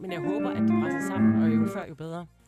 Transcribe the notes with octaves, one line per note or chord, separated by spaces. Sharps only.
F4
D4
G3
A2
F4
C#4
G3
A2
A2
A#3
G3